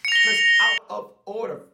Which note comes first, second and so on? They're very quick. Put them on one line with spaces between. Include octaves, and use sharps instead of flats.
C#7 F7 A#6 G7